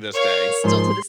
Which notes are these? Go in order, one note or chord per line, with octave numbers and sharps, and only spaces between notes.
A#4 C#5 F5
G#2 F3 C6